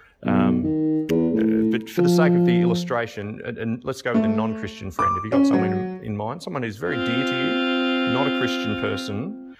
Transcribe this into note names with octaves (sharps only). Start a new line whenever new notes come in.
B1
D#3
E2
A2
F3
A3
D6
C#4
F#3
C4 F4